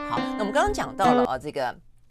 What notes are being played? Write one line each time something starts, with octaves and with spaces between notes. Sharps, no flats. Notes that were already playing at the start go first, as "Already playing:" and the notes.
Already playing: D4
C4
B3